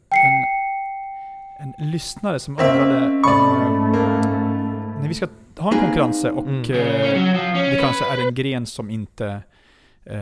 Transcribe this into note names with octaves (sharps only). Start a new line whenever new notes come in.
G5 C7 C#7
A#3 C4 C#4 D#5 E5
G#2 A3 D5 B5 C#6
A#3
A#3 C4 D#4 G#4 B4
C#3
C#4
F#3
F3
C#4
B4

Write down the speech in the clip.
en, en lyssnare som undrade om, eh, när vi ska ha en konkurrens och Mm. det kanske är en gren som inte